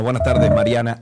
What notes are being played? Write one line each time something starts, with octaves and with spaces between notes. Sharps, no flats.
E2 E5
C#3 F#3 A3 D4 D#5
D5